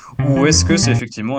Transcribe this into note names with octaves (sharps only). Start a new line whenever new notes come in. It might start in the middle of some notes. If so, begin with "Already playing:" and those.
C3
E3
F2
G3
A#2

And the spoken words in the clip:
ou est-ce que c'est effectivement